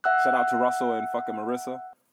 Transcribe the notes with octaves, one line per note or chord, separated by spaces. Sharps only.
E5 F#5 E6 F#6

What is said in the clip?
shout out to Russell and fucking Marissa.